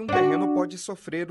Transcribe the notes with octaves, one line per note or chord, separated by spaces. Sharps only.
D4 F#4